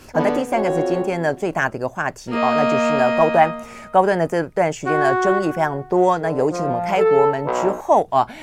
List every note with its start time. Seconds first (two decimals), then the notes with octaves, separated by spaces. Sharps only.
0.14 D3 B3
0.53 F2 C4 F4 F#4 C#5
2.29 A#3 D#5
4.86 F#4
6.20 D3
6.49 F3
6.95 A4
7.43 B1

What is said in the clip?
好，那第三个是今天呢最大的一个话题哦，那就是呢高端，高端的这段时间呢争议非常多。那尤其是我们开国门之后啊，